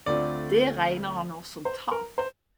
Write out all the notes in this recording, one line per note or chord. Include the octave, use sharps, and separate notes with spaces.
D2 D3 A3 C4 F4 D5
C5
A#4
C5